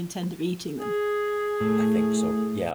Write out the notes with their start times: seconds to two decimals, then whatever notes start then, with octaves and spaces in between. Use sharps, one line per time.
0.80 G#4
1.60 A2 A3